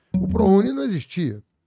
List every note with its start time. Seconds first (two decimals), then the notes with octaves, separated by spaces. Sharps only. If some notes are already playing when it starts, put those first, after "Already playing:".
0.14 E1 F#3
0.29 E2
0.39 A3
0.45 G3